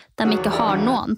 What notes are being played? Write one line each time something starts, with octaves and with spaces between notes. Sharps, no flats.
D#3 F#3 C#4 F#4 G#4
E2
C#4 E4 G4 A4 A#4 D5
E2 D3 F#3 C#4 D#4
C#3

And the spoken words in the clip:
de ikke har noen.